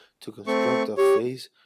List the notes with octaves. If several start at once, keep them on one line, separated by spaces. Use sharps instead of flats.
A3 C4 C#6
G4 C#5